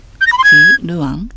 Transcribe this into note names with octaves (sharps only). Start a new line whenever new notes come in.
G6
A#6
B5
C6
G#6